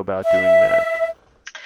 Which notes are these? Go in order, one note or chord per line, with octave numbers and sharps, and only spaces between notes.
E5